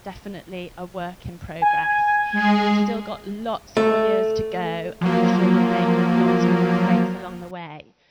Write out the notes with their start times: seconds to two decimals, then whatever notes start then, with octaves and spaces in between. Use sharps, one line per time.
1.62 G#5
2.32 G#3 G#4
3.77 A3
5.01 F3 F#3 A#3